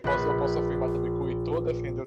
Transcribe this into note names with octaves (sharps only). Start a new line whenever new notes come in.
A#1 B4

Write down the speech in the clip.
posso, eu posso afirmar também que o Heitor defendeu